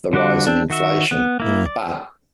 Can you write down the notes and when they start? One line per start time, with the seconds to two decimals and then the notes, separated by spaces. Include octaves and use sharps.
0.13 D3 G3 D4 F#4 D6
0.47 C4 D4
0.70 D#3 F#4 E5
1.11 B3
1.40 A#3 E4
1.66 D5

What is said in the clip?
the rise in inflation. Mm. But